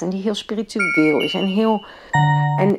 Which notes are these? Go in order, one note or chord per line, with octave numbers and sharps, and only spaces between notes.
F6 C#7 D7
F7 F#7
D3 F#5 A#5 A#6